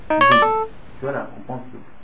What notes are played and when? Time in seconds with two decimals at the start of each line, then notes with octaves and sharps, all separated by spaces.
0.10 D#4
0.21 C#5
0.32 D5
0.42 A4